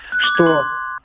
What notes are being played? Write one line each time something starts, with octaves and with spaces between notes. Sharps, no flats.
F#6
D6
G#6
C6